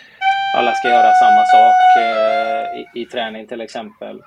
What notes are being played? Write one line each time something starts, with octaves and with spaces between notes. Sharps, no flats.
G5
F#5
F#5
F#5
F5
E5
F5
F5